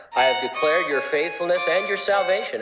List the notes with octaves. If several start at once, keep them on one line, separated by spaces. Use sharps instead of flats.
F#5 A#5
D#5 C#6
C#5 G#5
G#5
F4 D6
C5 F#5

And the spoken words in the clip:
I have declared your faithfulness and your salvation.